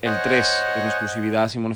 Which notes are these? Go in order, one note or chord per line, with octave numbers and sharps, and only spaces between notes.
C5 C#5 D#5 F#5 G#5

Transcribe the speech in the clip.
el 3 en exclusividad a Simone